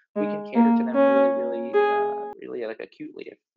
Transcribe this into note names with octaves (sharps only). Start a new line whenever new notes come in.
G#3
A#3
C#4
G#4